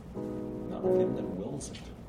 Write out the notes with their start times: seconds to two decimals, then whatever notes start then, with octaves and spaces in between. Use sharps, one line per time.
0.15 B2 G#3 B3 D#4
0.82 B2 F#3 G#3 B3 D#4